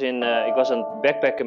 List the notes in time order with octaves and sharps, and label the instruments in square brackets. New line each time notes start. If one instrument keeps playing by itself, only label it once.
[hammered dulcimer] D3 A3 D4 [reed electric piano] D5 F5
[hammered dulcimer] D3 A3 D4